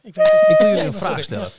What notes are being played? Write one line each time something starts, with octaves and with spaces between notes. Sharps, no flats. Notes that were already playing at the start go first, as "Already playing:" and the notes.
D#5